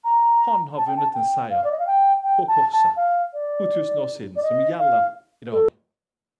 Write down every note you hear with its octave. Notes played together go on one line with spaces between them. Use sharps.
A#5
A5
G5
A5
G5
F5
D5
D#5
F5
G5
G5
A5
A5
F5
D5
D5
D#5
F5
A4